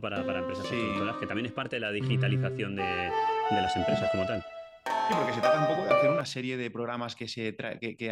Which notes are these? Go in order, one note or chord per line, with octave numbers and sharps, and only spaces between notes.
C4
D5
D#4
C3
G4
A4
F#5
E5
C3 A3
G#3
G4 D#5
D5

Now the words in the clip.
para, empresas constructoras, que también es parte de la digitalización de, las empresas como tal. Sí, porque se trata un poco de hacer una serie de programas que, se que,